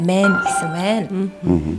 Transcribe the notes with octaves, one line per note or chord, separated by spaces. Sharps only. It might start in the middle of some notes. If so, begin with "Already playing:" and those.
F6
F6
G5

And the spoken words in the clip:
Амен гэсэн байна.